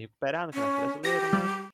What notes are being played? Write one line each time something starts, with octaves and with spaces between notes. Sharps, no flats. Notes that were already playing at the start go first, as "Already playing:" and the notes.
C#4
G4 A#6
G3